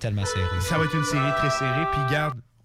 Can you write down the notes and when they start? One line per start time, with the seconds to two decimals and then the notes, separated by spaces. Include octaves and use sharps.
0.22 A4 B4
0.68 D4
0.92 D4
1.14 G4 E5